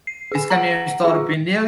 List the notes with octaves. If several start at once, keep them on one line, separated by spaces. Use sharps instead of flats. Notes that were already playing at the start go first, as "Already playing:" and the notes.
C7
G#4 G#5
F#5 A#5
F4 G#4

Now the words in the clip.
esse caminhão estoura o pneu